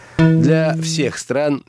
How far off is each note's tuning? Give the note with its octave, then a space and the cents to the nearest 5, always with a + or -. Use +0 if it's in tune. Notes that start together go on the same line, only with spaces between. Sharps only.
E3 -35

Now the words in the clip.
для всех стран